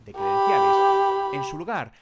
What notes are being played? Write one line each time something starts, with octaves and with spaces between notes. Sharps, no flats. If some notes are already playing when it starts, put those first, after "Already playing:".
G4 B5